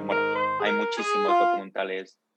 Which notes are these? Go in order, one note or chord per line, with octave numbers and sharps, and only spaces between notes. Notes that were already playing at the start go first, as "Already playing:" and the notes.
Already playing: G#2 D#3
A#4
C5
G#4
A#4
G#4
F4